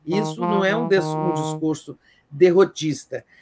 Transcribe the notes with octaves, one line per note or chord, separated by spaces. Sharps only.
D#3
F3
E3
D#3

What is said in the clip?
Isso não é um, um discurso derrotista,